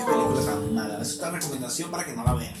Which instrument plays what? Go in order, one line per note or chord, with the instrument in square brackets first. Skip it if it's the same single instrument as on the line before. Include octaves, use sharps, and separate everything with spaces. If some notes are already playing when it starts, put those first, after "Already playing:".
[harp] D4 A4 A#4 C5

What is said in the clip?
Qué película tan mala. Es una recomendación para que no la vean.